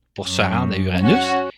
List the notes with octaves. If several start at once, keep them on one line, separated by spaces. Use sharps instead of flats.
F#2
C#4 F#4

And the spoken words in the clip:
pour se rendre à Uranus,